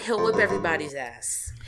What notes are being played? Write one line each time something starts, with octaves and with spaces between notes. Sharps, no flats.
F2
G2
G2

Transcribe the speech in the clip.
He'll whip everybody's ass.